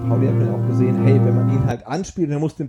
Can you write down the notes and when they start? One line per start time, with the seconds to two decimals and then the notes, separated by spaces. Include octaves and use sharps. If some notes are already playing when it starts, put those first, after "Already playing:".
Already playing: A#2 C4
0.11 G3
0.28 A#2
0.45 A#2
0.63 C4
0.80 G3
0.97 A#2
1.15 A#2
1.32 C4
1.49 G3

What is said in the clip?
Pauli hat man ja auch gesehen, hey, wenn man ihn halt anspielt, dann muss den